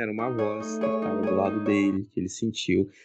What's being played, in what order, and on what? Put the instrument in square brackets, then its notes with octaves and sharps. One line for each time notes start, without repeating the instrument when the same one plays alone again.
[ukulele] D#4
G#4 C#5
[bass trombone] A3 [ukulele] D#4
[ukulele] G#4 C#5
D#4
G#4 C#5
D#4
G#4 C#5